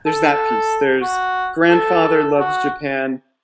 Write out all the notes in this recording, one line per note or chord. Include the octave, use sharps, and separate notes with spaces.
A4
F#4
A4
F#4